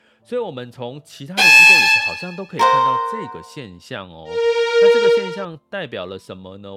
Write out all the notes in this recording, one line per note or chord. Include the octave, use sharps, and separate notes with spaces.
G#5 A5
A#4 C5 F#5
A#4